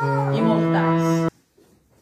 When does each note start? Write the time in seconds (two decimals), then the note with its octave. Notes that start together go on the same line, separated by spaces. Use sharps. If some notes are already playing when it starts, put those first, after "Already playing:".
Already playing: C#3
0.39 E3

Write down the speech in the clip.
imortais.